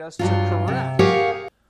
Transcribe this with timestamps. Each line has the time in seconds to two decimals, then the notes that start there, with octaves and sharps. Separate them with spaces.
0.19 G2 F#3 F4
0.68 C3
0.99 G4 G#4 A#4 C#5 F5 F#5